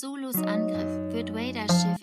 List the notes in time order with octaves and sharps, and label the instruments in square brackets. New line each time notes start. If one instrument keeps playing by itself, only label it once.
[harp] F#3 D#4
F#2
[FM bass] F3 [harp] F5 A5